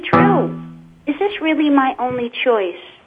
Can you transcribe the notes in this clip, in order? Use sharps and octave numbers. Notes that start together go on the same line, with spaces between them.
E3 B3